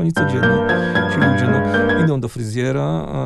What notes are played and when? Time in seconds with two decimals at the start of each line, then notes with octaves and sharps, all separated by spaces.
0.17 G2 G6
0.43 A#3 G6
0.69 F3 G#6
0.95 G2 G#6
1.22 G2 G#6
1.47 G#3
1.74 A#3 G6
1.89 G#6